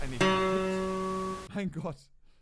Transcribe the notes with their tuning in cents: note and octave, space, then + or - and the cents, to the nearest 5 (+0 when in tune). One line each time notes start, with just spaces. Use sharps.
F#3 +35